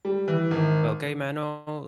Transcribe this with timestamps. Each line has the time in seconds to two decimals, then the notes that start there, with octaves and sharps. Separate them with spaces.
0.05 G3
0.28 E3
0.51 G#1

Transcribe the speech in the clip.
Velké jméno